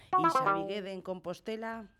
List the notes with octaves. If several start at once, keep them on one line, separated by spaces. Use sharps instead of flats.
F#4
E4
C4
G3